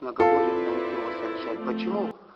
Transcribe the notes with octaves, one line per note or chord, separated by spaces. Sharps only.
C4 E4 F4 A4 B4 D5
F3 A3 C4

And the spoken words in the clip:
многобожие к тому, кто его совершает. Почему?